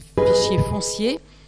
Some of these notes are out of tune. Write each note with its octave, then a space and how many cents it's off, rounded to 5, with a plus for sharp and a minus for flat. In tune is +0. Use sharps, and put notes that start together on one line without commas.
G#4 +0 B4 +0 D#5 +0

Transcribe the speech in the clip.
fichiers fonciers,